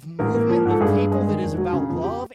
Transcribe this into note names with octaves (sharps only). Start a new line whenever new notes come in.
A1 A#4
A#3
F3
G#2
A4
G2 G#4
G2
G#3
D#3
F1
F#3
C#3
F2
G4